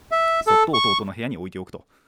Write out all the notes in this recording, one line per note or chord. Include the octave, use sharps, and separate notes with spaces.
E5
A4
C#6